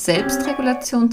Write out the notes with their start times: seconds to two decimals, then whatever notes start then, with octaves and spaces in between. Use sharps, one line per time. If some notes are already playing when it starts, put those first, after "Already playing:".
0.16 C4 C#4 G4
0.45 C#5 D5 F#5 G#5 C#6